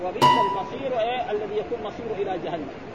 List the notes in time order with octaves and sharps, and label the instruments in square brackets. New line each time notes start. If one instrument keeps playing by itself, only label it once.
[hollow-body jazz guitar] A#5 B5